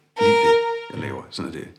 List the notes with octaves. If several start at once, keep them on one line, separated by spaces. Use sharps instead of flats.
A#4